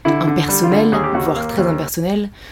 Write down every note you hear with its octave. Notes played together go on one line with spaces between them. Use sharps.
D3 E4
D3
G3
F4
D3
D#2 G#4
G4
D#2 F#4
G4
A#3
D#2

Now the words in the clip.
impersonnelle, voire très impersonnelle,